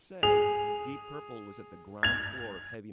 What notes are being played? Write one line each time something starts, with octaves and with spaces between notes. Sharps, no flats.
G#4 F7
G#6 F7